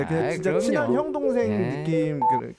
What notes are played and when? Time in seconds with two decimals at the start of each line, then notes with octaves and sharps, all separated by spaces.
0.20 F#4
0.54 A4 C5
0.89 F#4
1.23 A4 C5
1.58 F#4
1.92 B4
2.22 A5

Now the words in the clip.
예, 그냥 아이, 진짜 그럼요. 친한 형 동생 예. 느낌 그래.